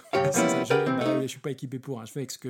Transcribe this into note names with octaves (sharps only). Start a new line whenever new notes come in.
G2 C#3 G4 C#5 F5
F3 G3 A#3 B3 C#4 E4
G4 G#4 A#4 B4 D5 F#5
C3 E3 C4
A3 D#4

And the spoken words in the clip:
C'est ça, je, bah, je suis pas équipé pour, hein, je fais avec ce que